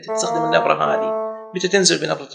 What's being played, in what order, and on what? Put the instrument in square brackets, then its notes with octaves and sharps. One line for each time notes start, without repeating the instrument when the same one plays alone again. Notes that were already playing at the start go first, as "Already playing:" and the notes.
[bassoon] A3
A#3
A3